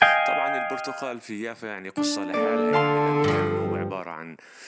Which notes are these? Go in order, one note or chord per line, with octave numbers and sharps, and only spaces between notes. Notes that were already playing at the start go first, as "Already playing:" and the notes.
D#5 F5 G5 G#5
D4
A#3 A4 D5
D3 F5 A5 C6
G2 F3